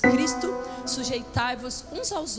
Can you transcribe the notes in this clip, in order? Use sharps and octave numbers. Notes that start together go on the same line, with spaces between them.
B3 C4 B6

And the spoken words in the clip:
Cristo, sujeitai-vos uns aos